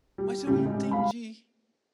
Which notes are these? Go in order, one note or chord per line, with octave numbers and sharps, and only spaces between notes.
G3
A2 C#3 G3
G#3
F5 B5